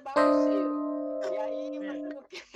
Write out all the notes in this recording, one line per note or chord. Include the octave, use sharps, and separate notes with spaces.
D4 C5 D#5 E5